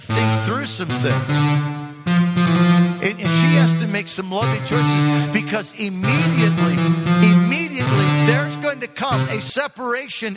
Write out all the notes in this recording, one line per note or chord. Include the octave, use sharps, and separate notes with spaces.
A2
B2
C3
D3
F3
F3
E3
F3
E3
C3
D3
C3
D3
E3
E3
F3
E3
F3
B2
C3
D3
C3